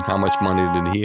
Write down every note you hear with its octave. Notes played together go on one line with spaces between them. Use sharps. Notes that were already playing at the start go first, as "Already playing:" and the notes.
Already playing: C#4 C6
G#5